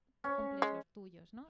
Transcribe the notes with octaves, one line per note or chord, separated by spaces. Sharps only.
C#4
G#3